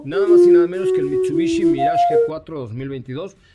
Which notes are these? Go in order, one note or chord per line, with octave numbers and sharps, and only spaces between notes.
G4
F4
F#4
F#4
E4
E4
F5
F5
A#4